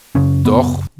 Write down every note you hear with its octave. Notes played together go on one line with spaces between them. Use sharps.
F#2 C#3 C#4
B3